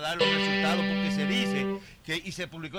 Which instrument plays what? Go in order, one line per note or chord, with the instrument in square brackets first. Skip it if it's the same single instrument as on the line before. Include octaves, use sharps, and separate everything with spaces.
[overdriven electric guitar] G3 [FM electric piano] B4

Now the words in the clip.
dar los resultados porque se dice que y se publicó